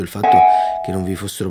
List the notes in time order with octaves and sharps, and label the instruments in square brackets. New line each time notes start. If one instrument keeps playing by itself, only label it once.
[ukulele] D#5 E5 F#5 G#5